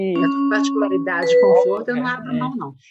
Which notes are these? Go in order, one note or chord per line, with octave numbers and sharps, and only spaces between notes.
C#4
B4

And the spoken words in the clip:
Essa particularidade de conforto, eu não abro mão, não.